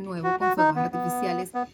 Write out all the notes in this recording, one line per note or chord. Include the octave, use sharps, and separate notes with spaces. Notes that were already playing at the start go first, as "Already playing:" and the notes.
F#4
F#4
D#4
B3
B3
B3